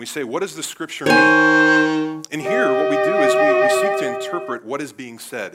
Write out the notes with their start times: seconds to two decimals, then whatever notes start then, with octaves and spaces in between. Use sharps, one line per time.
1.06 D#3 C5 C#5 G#5
2.42 G4 D#5